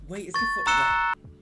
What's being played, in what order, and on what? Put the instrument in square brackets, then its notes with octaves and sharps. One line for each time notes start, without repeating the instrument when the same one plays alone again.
[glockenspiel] C#6 A6
A#5 E6 F#6 C#7 E7 G7